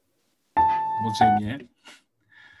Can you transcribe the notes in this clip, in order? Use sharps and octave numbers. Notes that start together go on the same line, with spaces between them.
A5
F#5